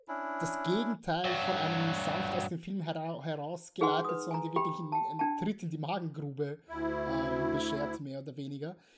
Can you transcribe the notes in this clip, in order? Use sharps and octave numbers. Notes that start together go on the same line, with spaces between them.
C#4 D4 E4
G2 F#3
D#4 G#4 B4 F#5 G#5 C6
B4 D#6
G#5 A#5
G4 G5 B5
G5 A5
D4 G5 A5
D2 E4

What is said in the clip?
das Gegenteil von einem sanft aus dem Film hera herausgeleitet, sondern die wirklich einen, einen Tritt in die Magengrube ähm, beschert, mehr oder weniger.